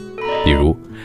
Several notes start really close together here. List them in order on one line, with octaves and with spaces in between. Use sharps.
A4 B5 A#5 D5 D#5